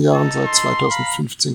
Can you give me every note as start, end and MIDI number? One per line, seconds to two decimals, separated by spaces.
0.13 0.78 63
0.13 0.78 69
0.45 0.95 84
0.90 1.16 77
0.90 1.16 82
0.90 1.16 83